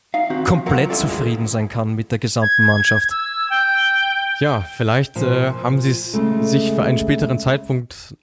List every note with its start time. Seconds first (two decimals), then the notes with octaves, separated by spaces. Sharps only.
0.14 D#4 F5
0.30 D#3 C4 F#4 G4
0.49 F3
0.66 C#2 F#3 A#3 F4 A#4 F#5
0.90 G3 C#4 E4 F4 A4 D5
1.08 D#2 D3 F3 G#3
2.42 G#6
3.11 E6
3.50 G5
5.15 A#2 F3
6.14 C#3 G#3 A3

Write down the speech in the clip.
komplett zufrieden sein kann mit der gesamten Mannschaft. Ja, vielleicht äh, haben sie es sich für einen späteren Zeitpunkt